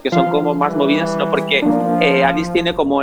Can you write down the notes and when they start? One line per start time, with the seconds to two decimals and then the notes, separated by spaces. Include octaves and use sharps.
0.12 F3 F5 C6
0.66 E3 G3
1.62 F3 A#3 D4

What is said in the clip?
que son como más movidas, sino porque eh, Alice tiene como